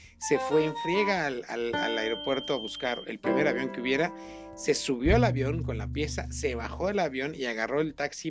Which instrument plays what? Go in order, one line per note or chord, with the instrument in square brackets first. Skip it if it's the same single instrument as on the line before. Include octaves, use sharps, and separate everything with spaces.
[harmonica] A5
C5 G5
D4 A#4
A#5
D4 B5
[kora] D4 [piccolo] G7
[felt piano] G3 E4 C5
[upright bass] D2 B2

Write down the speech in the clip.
se fue en friega al, al, aeropuerto a buscar el primer avión que hubiera, se subió al avión con la pieza, se bajó del avión y agarró el taxi